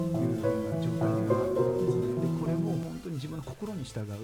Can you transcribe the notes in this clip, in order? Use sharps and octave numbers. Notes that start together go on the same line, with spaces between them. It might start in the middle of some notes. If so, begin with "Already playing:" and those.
Already playing: E3 C5
A2
A2 B4 C#5
E3
A2
B2 C5
C#5
B2 A#4 C5
B2
E3
E3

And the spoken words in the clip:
いうふうな状態にもなったんですね、でこれも本当に自分の心に従う、